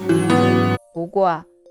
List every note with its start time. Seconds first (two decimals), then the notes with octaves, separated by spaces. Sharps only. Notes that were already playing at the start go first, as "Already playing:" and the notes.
Already playing: G#2 F#3 C#4 F#4
0.09 E3
0.30 B3